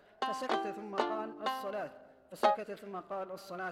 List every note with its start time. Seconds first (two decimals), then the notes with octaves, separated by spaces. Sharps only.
0.22 C4
0.49 E4 F#4 G4
0.98 D3 D4 F4
1.46 C4
2.43 C#5 D#5 G#5